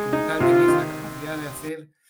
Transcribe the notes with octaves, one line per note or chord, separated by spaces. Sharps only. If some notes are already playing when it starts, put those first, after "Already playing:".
Already playing: G#3
D#4
C3 F4
D#3